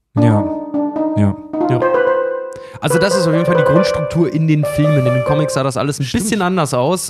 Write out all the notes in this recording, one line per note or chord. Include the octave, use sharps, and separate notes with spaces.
D4
D#4
D4
D#4
D#4
F4
C5
B4
C5
B4
C5
D5
C5
B4
C5
D5
D5
D5
D5
C5